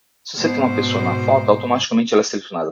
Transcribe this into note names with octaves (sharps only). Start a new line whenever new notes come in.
G#2 B2 C5